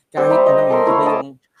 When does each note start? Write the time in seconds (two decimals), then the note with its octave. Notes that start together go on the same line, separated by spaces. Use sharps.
0.17 G3 C4
0.30 D#5 E5 A#5 B5
0.46 D#5
0.71 A4 A#4 C6
0.86 A3 E4 C#5 F5
1.06 D#5 A5 D6